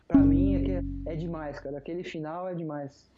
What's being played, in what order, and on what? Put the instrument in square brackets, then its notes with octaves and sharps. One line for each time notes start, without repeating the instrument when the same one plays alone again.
[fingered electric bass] F#1 C#4